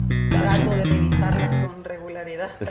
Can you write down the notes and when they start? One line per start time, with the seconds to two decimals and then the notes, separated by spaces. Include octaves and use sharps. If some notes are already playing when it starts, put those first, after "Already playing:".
Already playing: B1
0.10 B2
0.31 F1 E3
0.50 F1 E3
0.58 D#3
0.71 C3
0.84 D#3
0.91 E2
1.11 F1 D#3
1.31 F1
1.38 D3
1.51 C3